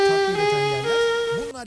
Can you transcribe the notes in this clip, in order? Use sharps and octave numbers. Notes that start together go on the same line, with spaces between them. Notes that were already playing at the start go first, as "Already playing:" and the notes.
Already playing: G4
G#4
A#4